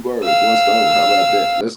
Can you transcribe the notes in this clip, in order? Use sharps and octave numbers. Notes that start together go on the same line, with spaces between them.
F5 E6